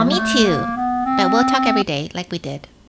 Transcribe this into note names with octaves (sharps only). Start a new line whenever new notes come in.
A#3
A3
A#3
B3
C4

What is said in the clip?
Oh, me too. But we'll talk every day like we did.